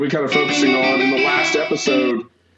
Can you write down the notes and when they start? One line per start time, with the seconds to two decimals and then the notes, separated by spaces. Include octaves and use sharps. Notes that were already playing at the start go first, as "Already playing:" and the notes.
0.33 F#4
0.50 D4
0.67 F#4
0.84 G4
1.01 G4
1.18 E4
1.28 F#4
1.37 E4
1.87 D4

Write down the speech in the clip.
been kind of focusing on. In the last episode,